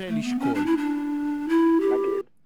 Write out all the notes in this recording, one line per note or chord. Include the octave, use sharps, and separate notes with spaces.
A3
B3
C#4
D4
E4
D4
E4
G4